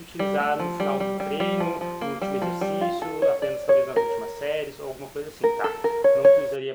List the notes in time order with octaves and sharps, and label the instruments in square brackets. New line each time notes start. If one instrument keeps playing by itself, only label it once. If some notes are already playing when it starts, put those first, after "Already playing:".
[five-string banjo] G3
A3
F3
G3
G3
G3
G3
F3
F3
A#3
G3
F3
G3
F4
A4
C#5
D5
C#5
A#4
A#4
A4
A#4
C#5
C#5